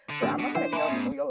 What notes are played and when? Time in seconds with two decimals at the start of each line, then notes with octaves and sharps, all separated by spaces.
0.10 D3
0.23 A1 D#2 C4 D4
0.39 B2
0.55 E3 C5
0.73 A#3 B4 E5 G#5 A5 C6
0.89 G#2 A3 B3 C#4